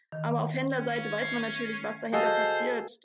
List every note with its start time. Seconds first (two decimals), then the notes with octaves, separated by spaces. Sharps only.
0.12 D#3
0.74 C#4
1.22 C7
2.13 F#4 G#4 A4 C5 D#5 F5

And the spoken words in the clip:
aber auf Händlerseite weiß man natürlich, was dahinter passiert.